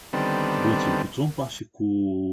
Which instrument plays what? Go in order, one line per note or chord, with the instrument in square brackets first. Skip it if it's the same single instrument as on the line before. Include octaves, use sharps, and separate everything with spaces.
[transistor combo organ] D3 D#3 G3 B3 C4 A4